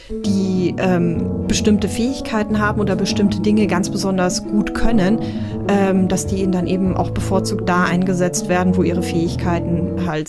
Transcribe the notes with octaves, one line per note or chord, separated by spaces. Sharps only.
A3
G#2
F#3
C#3
B2
B2
A3
F#2
E2
F#1
G#3
B3
B3
D4
C#4
G#3
E1
C#3
D3
G#3
G#2
G#2
E3
E3
G#3
C#3
D4
D4
G#3
E4
B3
B3
C#3
E3
G#2
G#2
A2
F#3
D4
G#2
D3
G#1
E4
E4
C#4
A1
A1
A1
A3
A3
F#3
F#3
C#3
C#3
D3
G#3
F#2
F#2
E4
B3
C#3
E1
E3
D4
F#2
E3